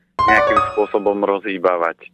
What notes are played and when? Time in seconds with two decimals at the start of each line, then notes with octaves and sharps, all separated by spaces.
0.19 C6
0.28 F#5
0.38 D5
0.47 C#5
0.57 D#6